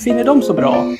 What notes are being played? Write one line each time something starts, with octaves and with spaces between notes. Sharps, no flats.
F4 D#5
G#4
C5
B3 D#5
F4 D5